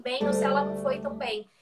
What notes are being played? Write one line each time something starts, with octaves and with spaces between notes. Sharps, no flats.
D2 G3 A3 A4 D5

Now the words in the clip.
bem ou se ela não foi tão bem.